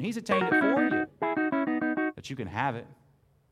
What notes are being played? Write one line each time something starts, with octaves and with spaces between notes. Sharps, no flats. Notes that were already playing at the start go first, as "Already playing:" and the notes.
A#4 C#5
F#4 A#4
D#4 F#4
C#4 E4
B3 D#4
D#4 F#4
E4 G#4
D#4 F#4
C#4 E4
B3 D#4
B3 D#4
D#4 F#4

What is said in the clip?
He's attained it for you. That you can have it.